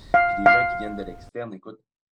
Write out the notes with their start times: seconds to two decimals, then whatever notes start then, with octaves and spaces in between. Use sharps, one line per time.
0.14 F5
0.46 F5